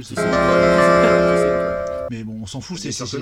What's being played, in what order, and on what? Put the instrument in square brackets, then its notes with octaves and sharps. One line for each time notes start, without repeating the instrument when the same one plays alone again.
[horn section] F3 G#3 C4 [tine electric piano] E5
[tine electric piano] D5
C5
E5
D5